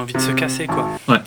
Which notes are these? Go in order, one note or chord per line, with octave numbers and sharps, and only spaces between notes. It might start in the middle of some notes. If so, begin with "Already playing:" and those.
C3
G#1